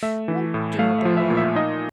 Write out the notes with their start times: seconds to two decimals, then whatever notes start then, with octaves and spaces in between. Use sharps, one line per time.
0.02 A3 E5
0.28 E3
0.54 A2
0.79 A3 F5
0.98 E5
1.05 F3
1.17 E5
1.30 A#2
1.37 E5
1.55 D#4 D#5